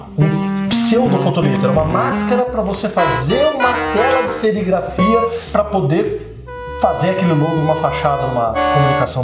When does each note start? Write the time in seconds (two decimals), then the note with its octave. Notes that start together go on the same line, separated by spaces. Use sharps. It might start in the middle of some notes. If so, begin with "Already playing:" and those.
0.21 G3
0.72 A#3
1.05 C#3
1.42 G3
1.76 F#1
1.91 B2
2.12 G#3
2.97 F#3 G#3 E4
3.30 F#2 D5
3.61 F2 D4 F4 B4
3.74 D#3
3.98 E3
4.27 D#2
4.98 C#5
6.48 B4
8.55 D4 C#5 F#5 C#6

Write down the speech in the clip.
um pseudo fotolito, uma máscara para você fazer uma tela de serigrafia para poder fazer aquele logo numa fachada, numa comunicação